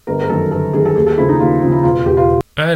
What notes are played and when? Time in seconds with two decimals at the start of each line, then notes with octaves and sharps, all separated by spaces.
0.07 G1 A#4
0.21 A#4
0.30 F#2 D#3 A4
0.51 G1 A4
0.73 F#2 D#3 G#4
0.85 A4
0.96 D#2 G#4
1.06 A4
1.18 C#3 F3 E4
1.29 D#4
1.40 D#2 F4
1.62 C#3 F3
1.72 E4
1.83 E1 F4
2.06 E2 B2 G4
2.17 F4